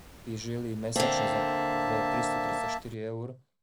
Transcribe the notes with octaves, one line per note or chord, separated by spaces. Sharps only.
D3 A#3 C4 E5 A5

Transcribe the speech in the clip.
by žili mesačne za 334 eur,